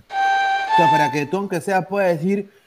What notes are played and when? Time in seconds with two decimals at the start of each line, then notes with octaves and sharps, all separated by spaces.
0.13 G5
0.71 A5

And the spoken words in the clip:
O sea, para que tú, aunque sea, puedas decir,